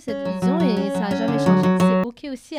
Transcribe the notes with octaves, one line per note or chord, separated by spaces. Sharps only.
C#4
F#3
F#3
F#3
C#4
F#3
C#4
D3
F#3
F#3
F#3